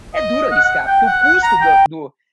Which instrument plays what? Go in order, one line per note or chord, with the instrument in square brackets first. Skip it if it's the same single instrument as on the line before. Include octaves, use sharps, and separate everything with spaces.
[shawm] D#5
F#5
G5
F#5
F#5
A#5
G5